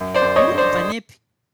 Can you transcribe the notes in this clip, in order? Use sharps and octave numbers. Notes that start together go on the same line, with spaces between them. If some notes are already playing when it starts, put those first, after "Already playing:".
Already playing: F#2
C5 D5
F#2
C#5 D#5
D3
C5 D5